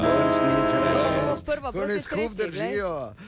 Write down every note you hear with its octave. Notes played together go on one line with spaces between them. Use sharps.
C3 G#3 D#4 E4